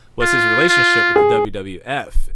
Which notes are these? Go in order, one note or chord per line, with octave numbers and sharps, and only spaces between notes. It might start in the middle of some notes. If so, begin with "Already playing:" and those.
F4
F4
G#4